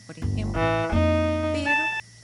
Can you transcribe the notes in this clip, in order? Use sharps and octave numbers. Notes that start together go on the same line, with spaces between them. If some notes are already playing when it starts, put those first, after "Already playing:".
G1 D#2
A1 E3
F2 A#3 D#4
A5